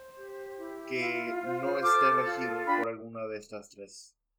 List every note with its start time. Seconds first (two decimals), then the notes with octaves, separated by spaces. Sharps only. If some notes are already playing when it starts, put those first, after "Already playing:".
Already playing: C5
0.15 G4
0.58 E4
0.99 F4
1.41 C5
1.82 A4 D6 F6
2.24 F4
2.66 D4 G5 B5